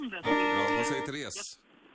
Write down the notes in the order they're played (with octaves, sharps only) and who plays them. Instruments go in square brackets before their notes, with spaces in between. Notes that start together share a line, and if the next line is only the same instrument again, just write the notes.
[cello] D4 A#4